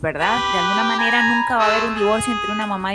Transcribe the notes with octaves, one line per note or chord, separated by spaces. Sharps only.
G4 B4
G#5 A#5 B5
G#3 A3 E6
G#4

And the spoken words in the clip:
¿verdad? De alguna manera nunca va a haber un divorcio entre una mamá